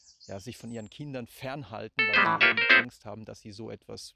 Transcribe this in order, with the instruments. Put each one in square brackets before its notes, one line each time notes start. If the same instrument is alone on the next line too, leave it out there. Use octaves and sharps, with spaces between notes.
[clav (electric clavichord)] A4
G3 G#3 B3 B4 C5
A2 E3
A#3 F4 G4 B4 C#5 E5
A#4 C5
B3 C4 E4 G#4 C5 C#5